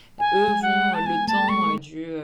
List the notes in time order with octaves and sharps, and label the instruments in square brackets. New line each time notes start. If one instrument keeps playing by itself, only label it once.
[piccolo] G#5
[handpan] G#3
[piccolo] F#5
A5
[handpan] B3 [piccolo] G#5
[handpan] A3 [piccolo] A5
[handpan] G#3 [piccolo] C#6